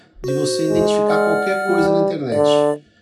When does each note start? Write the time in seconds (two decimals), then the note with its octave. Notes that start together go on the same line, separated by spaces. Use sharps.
0.24 F#4 C5
0.70 G#3
1.08 D5 F#5 F6
1.65 G3
2.32 D3 D5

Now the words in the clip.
de você identificar qualquer coisa na internet.